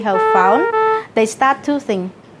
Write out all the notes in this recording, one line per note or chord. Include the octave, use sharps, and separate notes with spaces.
A4
A#4
A4